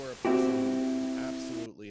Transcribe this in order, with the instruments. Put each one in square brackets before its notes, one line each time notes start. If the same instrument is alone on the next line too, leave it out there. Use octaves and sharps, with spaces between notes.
[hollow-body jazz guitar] C4 E4 F#4 G4